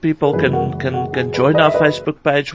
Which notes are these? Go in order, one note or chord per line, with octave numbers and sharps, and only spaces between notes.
A#4
F#1 F#2 E3 G#3 G#4 B4
F#4 A#4
F#4
G#4
G#4 B4
B4 D#5
E5
B4 D#5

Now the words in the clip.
People can, can, can join our Facebook page.